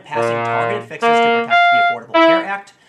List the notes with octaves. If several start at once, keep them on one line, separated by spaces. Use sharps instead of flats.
A#2
A#3
F5
E4